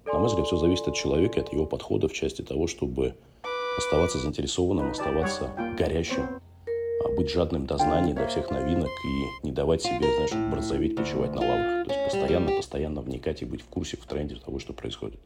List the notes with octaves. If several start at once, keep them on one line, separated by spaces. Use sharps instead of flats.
A4 D5 G#5 C6
B4 D6
D#4 B4
G4 D5 A5
G3 C#5 F#5
A#3 F4 G5
B3 C4 C5 C#5
A#4
D3 F4 G5
A#3 C5 C#5 E5
F4
C6
F4
A#4
A2
D2
F4
C#4
G3
G3
G4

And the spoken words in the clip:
На мой взгляд, все зависит от человека, от его подхода в части того, чтобы оставаться заинтересованным, оставаться горящим, быть жадным до знаний, до всех новинок и не давать себе, знаешь, вот борзоветь, почивать на лаврах. То есть постоянно, постоянно вникать и быть в курсе, в тренде того, что происходит.